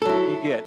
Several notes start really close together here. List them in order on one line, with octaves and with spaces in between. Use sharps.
A4 F#3 E4